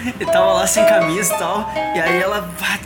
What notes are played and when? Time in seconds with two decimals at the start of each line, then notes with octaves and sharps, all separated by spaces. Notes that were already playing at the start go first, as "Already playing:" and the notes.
0.23 E4 B5
0.76 D#4 E4 F5
1.00 C#5 D#5
1.30 D#5 A5
1.76 D#4 G#5
2.06 F#4 C5 F#5 C#6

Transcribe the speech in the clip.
Ele tava lá sem camisa e tal. E aí ela.